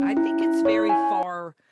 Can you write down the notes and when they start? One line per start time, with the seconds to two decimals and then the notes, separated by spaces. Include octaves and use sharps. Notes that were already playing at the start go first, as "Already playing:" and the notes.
Already playing: C#4
0.17 E4
0.41 E4
0.65 C#5
0.89 G#5